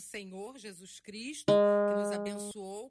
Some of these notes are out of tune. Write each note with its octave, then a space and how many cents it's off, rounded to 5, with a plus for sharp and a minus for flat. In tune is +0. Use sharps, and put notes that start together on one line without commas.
G#3 -20